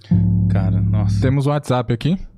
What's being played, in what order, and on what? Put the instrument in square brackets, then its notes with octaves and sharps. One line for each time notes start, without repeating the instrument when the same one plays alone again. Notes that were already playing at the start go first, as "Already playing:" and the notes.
[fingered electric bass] B1 G#2 F3